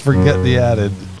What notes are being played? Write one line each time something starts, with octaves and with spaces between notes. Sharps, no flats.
F#2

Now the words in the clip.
Forget the added.